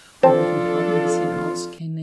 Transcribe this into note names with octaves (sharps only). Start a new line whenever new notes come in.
F2 C4 D4 F4 A4 A5